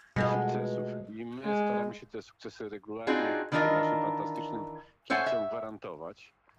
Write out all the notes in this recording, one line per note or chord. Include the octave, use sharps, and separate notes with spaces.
B2 G#3 A3 F4
G#3
C4 D4 D#4 F4 F#4 G#4
D#3 E3 D4 F4 A#4 D#5
A4 C5 C#5 E5 F#5 G#5
E5